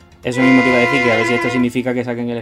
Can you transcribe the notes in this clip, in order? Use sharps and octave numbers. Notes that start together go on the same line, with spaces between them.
F4 B4